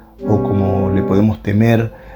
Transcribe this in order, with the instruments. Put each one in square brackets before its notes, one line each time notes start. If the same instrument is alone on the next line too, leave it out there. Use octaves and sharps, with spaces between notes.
[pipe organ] B2 G3 C#4